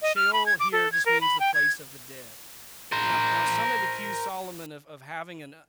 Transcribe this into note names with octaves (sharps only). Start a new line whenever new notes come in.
D#5
F6
B5
G#6
D6
A4
G#6
A#4
B5
G5
G#6
A#4 C5